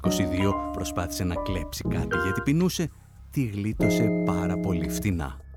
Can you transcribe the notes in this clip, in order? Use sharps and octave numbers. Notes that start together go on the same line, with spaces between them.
F#3 D4 D#5
G#2 B5 F7
F5 C6
D5 B5 D6
A#1 B2 E3 G#3
F4 G4 A#4 C6 F6 G6
F3 D#4 G#4 D#5 E5 C7